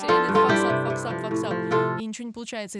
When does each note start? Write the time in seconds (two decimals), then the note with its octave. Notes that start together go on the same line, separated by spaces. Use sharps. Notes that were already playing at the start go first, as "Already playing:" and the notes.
Already playing: D4
0.08 F3 F4 A4
0.28 G2
0.35 F4 A4
0.49 G3 E4 G4
0.70 C3
0.90 C3
1.10 F3
1.31 A2
1.51 F3
1.71 C3 F4 A4